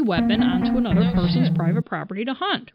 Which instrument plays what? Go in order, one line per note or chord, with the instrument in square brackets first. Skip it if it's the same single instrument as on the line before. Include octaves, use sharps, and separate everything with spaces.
[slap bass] A#3 C4
C4
B3 C#4
B3
A#3 C4
F3 G3
F3
F#3
D#3 F3